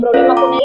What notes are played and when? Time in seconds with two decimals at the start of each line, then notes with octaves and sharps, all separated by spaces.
0.14 C#4 F4 A4 D5 F5
0.37 A#5 D6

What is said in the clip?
problema con el